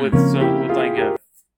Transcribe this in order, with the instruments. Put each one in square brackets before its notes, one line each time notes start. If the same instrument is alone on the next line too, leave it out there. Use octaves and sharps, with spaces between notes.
[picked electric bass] C#3 F3 C4 [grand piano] A#3 C#4
[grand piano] E4 G4
F4 G#4
G4 A#4